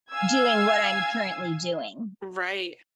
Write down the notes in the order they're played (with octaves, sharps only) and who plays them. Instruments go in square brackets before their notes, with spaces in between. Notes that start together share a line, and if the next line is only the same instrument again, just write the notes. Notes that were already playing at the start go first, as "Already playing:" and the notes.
[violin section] F5 G#5 E6 G#6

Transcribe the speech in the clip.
doing what i'm currently doing Right.